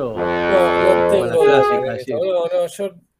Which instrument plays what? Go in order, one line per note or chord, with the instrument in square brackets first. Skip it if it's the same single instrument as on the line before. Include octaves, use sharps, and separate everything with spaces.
[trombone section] F2
G#4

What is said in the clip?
O, no, no tengo dólar. No, no, yo